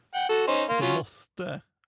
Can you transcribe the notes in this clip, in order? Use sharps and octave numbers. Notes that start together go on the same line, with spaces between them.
F#5 G5
F#4 A4
C#4 D#4 C5
A#3 F5 C6
F#3 C#4 F4